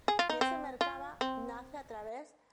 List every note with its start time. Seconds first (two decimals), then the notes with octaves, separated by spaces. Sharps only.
0.08 G#4
0.19 F4
0.30 D#4
0.41 C4
0.81 F4
1.21 C4